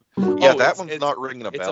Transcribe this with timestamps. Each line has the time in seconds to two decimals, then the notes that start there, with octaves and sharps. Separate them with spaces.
0.17 G3
0.23 F#4
0.28 D4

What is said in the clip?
Yeah, Oh, that it's- one's it's- not ringing a it's bell.